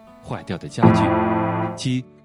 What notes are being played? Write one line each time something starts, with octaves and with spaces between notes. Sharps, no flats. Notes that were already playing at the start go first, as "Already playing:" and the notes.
F2 A2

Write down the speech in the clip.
坏掉的家具，七，